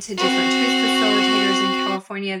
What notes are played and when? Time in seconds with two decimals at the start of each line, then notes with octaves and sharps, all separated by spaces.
0.17 C4 F#4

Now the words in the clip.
to different truth facilitators in California